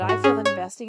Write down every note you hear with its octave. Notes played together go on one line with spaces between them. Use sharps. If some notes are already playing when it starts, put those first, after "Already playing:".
Already playing: G#2
F#4
C#4 G#4
C#5